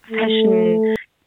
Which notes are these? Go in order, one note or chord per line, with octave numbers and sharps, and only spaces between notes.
A3